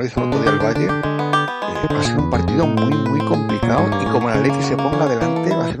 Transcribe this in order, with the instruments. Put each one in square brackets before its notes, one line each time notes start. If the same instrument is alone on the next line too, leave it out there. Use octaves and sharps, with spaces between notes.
[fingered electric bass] B2 [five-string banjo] G#3
[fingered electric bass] C#3 [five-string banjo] D4
[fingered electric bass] D3 [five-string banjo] G4
[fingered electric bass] D3 [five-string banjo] D4
[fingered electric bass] D3 [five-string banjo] D4
[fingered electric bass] D3 [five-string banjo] G4
[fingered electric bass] D3 [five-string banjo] G#3
[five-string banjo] B3
G4
B3
G#3
G#3
[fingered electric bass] D#3
[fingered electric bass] D3 [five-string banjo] C4
[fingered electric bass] A#2 [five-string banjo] G#4
[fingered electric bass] E2 [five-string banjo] B4
[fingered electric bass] F2 [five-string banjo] G#4
[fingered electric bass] G#2 [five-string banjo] G#4
[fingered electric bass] A2 [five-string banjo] D#4
[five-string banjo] C4
C4
B4
C4
G#4
C4
[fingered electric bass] A#2 [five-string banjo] F#3
[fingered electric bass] G#2 [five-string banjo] C#4
[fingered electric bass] G2 [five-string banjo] A#3
[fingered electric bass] A2 [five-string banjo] C#4
[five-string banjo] F#3
[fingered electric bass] C#3 [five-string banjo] C#4
[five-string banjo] A#3
F#4
A#3
[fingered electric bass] D3 [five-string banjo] C#4
[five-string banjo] C#4
[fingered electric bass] E3 [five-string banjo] A#3
[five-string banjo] A4
E4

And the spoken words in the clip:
le hizo el otro día el Bayern, eh, va a ser un partido muy, muy complicado y como el Atleti se ponga adelante, va a ser